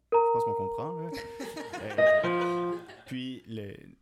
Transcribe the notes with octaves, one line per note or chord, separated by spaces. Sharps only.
A#4 A#5
D#5
F3